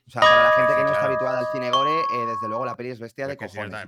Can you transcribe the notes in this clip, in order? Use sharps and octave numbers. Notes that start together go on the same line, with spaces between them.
D#5 B5 D6 G#6
C#6